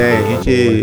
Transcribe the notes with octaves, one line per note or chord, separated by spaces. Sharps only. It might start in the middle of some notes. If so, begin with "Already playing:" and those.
Already playing: C2 F3
A4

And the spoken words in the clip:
Tem, a gente.